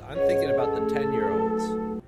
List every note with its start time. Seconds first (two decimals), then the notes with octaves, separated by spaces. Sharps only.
0.15 C#4 G#4 B4 C#5 D#5 F#5
0.30 C#5
0.44 C#5
0.58 A4
0.73 A3 C#4 G#4
1.31 F#3 A3 D#4 F#4 B4